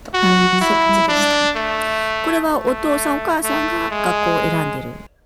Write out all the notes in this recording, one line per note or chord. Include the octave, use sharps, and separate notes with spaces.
F#4
E4
D4
A3
A3
A3
G#3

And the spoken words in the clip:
あの、生活でした。これはお父さんお母さんが学校を選んでる